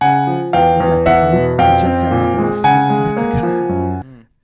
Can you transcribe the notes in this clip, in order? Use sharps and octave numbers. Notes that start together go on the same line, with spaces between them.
C#3 F#5 G#5
F3
E2 F5 G5
E2
E2 E5 F#5
B2
F2 F5 G5
C4
A#2
G#3
C#3 F#5 G#5
G#3
A#3
F3
F#2